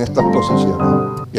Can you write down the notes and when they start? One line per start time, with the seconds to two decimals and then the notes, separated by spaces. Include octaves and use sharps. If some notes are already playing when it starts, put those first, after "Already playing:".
0.18 G2 F3 A3 C4 A#5
0.34 C6
0.48 G2 D3 G3 C4
0.79 G2 D3 G3 C4 D#6